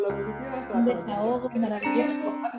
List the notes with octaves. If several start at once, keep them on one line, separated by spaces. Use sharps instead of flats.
C#2
C4 D4 A#5 C#7 E7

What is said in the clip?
la posición está con el tiempo, a